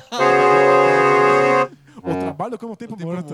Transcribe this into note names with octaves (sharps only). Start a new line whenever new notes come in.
C#3 B3 F#4 G#4 C5 C#5
F#2